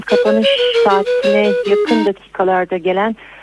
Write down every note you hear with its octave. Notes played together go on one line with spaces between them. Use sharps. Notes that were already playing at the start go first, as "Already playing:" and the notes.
B4
C#5
C#5
B4
A#4
G#4
B4
C#5
B4
G#4
D#4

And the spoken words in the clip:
Kapanış saatine yakın dakikalarda gelen